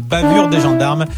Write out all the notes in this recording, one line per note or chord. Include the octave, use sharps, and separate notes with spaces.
D4
E4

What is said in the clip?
bavure des gendarmes